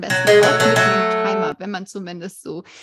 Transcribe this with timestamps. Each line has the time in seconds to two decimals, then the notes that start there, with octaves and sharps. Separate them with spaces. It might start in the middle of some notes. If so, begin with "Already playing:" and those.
0.10 F#3
0.27 G#3
0.43 F#3 A3
0.60 F#3 A3
0.76 F#3 A3